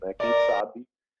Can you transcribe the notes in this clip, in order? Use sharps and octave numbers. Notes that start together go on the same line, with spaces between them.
A#4 D5